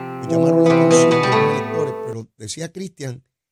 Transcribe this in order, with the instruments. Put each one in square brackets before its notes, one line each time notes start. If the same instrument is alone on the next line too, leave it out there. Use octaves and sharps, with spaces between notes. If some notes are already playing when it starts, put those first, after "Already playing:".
Already playing: [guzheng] C3 F3 C4 F4
[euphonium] E3
[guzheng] C3 B3 C4
B2 B3
B2 B3
G3
A2 A3